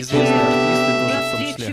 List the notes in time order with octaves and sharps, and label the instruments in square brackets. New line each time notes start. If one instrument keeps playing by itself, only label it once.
[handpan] C3 D4 A4 [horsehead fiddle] B3 G4 [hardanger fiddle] E5